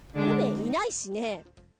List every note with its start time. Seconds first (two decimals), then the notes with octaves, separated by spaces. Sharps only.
0.14 D3 G#3 C4 D4 D#4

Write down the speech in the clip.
5名いないしね。